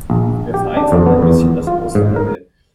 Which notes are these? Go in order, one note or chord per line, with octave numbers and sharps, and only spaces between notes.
A#1
G4
D4
F2
B3
E2
F4
G#2
A#4